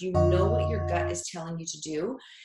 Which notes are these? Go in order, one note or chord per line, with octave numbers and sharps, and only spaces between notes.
F2 D3 F4 D#5 F#5 C#6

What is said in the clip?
You know what your gut is telling you to do.